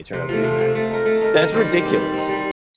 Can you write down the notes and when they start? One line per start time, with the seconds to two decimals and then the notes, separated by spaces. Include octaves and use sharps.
0.13 C3
0.29 F3 A3
0.44 C3
0.59 F3 A3
0.75 A3
0.90 D#4 A#4
1.06 A3
1.21 D#4 A#4
1.36 D#3
1.52 G3 C4 G4
1.68 D#3
1.83 G3 C4 G4
1.98 G3
2.13 C4 D#4
2.29 G3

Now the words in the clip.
It turned out to be the Nets. That's ridiculous.